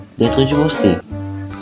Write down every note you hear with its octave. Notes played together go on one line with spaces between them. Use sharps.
C#4 D#4
B3 D4
A#3 B3 C#4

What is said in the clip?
dentro de você